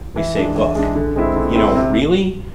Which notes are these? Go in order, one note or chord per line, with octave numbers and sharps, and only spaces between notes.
E3
G#3 D4
E3
G#3 D4
D3
G#3 C4 E4
D3
G#3 C4 E4
C3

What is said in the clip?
We say, look, you know, really?